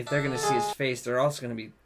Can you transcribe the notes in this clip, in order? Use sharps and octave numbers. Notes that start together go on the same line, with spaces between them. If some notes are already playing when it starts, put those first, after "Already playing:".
D4 E5
D3
A4
G#3 G#4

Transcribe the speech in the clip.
if they're gonna see his face they're also gonna be